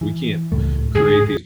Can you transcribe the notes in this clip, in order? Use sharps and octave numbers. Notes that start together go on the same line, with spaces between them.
E3
C#2 A2 A3
G#2 D3 G#4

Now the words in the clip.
we can't create these